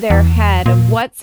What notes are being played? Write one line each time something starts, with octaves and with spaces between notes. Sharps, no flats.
E2
A#2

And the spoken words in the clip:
their head of what's